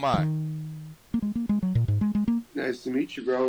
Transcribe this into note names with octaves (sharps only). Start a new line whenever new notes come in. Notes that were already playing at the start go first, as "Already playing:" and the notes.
F#3
D#3
A#3
G#3
A#3
G#3
F#3
A#2
G#2
G#3
G#3
A#3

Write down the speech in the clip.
mind. Nice to meet you, bro. Let's rip it. Nice to meet you, bro.